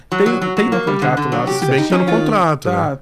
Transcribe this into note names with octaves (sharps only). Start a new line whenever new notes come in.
F#3
F#3
F#3
F#3
A#3
G3
D3
D3
F#3
G4
G4
D#4
C#4
F4